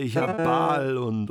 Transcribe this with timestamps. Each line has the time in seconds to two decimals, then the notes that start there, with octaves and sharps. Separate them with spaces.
0.16 E3
0.21 B3
0.27 F#3
0.32 A3
0.38 E3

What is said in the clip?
ich hab Baal und,